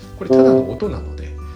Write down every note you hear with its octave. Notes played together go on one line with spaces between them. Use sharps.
C3